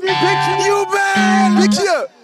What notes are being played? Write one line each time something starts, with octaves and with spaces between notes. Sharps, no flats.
F#5 A5
G#3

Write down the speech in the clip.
Big hier. Big hier.